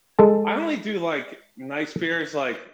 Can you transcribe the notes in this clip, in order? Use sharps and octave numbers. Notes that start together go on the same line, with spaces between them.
G#3 A4 A5